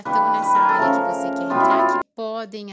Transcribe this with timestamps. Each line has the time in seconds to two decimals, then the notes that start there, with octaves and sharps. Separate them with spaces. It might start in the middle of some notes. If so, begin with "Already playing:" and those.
0.05 D#3 G3 A#3 B4
0.42 B4
0.55 A#4
0.69 A4
0.78 C#3 F3 A3 A#4
1.50 B2 G3 B3 F4
1.60 E4
1.71 F4